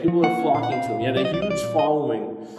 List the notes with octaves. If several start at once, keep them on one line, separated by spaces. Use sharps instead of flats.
F3
A#3 F#5
C#4
A#2 F5
F#5
C4 F5
A#2
A#2
F#3 D5
D#5
C2 D5
D#5
C2 D5
A#2
D#5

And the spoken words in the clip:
people were flocking to him. He had a huge following.